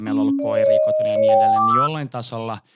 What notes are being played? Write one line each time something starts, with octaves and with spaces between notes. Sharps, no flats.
C#4
D5
C#5
D#5
C#5
G5
D6
E6